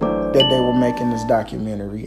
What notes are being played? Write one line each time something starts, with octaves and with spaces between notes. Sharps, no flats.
E3 F#3 A3 D4 C5 D5 D6
A5 F#7